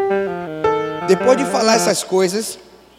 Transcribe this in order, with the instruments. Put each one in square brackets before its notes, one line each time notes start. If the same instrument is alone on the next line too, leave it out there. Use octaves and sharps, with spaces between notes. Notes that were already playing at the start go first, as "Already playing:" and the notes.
Already playing: [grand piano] G4
[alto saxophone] G3
F3
D#3
[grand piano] A4
[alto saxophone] F3
G3
F3
G3
A3
F3